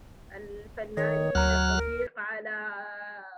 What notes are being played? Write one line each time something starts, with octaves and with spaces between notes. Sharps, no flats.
D#3 C#5
D2 F#3 A#5 F6 F#6
A#4